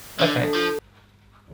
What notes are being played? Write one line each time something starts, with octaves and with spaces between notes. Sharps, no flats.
D3 D4
A4
F3